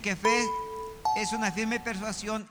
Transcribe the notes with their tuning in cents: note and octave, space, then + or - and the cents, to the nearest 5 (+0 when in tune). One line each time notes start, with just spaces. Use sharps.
A4 +0 B5 +0
F#5 +0 A5 -30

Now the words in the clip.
que fe es una firme persuasión,